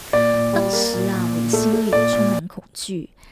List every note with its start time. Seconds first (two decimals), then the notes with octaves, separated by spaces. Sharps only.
0.13 A#2 D5
0.34 A#2
0.53 G3
0.73 A#3
0.93 A#2
1.13 A#2
1.33 A#2
1.53 A3
1.73 A3
1.92 A#2 D5
2.13 A#2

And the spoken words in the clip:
当时啊，我的心里充满恐惧，